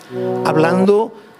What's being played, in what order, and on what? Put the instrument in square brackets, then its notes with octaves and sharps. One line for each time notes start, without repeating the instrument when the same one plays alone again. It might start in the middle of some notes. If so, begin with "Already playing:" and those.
[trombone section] B2 F#3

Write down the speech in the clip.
hablando